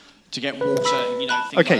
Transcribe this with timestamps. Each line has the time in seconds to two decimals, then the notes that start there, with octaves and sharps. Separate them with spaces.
0.61 B4
0.85 B5 E6 B6
1.29 A5 B5 F#6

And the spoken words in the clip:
to get water, you know, things okay.